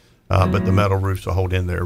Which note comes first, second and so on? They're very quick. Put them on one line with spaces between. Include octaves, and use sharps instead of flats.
E2 F#3 C3 A2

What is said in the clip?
Uh, but the metal roofs will hold in there.